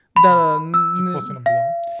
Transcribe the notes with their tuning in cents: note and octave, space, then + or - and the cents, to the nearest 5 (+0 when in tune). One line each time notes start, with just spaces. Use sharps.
B5 +10
E6 -10
F5 -40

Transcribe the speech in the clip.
Да, да, Ти не... какво си наблюдавал?